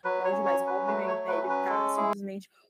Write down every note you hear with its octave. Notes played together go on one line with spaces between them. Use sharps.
F#3 B4
C#5
C#4
C#5
F#3
B4
A3 B4
C#5
F#3
B4
C#4
B4
G#3 A4
E4 G#4